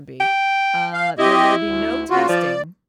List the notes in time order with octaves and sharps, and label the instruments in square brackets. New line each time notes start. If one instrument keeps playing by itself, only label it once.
[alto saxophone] G5
[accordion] F5
[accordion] C4 G4 D#5 [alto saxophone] E4
[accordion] D2
C#3 F4 F#4
[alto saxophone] F3 [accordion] D5